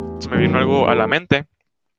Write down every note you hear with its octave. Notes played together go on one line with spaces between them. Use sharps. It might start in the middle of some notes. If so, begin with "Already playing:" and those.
Already playing: E2 A3 G4
G2 D#3 F#3 A#3
A4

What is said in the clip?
me vino algo a la mente